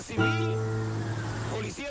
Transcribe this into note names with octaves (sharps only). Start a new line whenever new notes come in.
A2 E4 F6